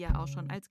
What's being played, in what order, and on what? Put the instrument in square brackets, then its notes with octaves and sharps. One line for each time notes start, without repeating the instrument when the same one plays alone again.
[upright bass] C#3